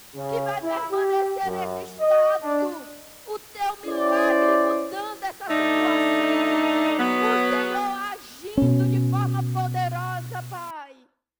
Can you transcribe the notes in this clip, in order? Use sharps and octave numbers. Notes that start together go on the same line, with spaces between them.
C#3
E4
G4
F#2
D#5
D4
C#4 E4 C5 D5
D3 A3 D4 D#4
F#3 B3
B2 C#4